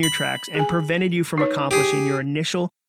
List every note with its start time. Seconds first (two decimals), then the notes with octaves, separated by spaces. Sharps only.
0.03 B5
0.55 G#4 G#5
1.38 D#4 B4 C#5
1.71 G4 G#4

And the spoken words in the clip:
your tracks and prevented you from accomplishing your initial,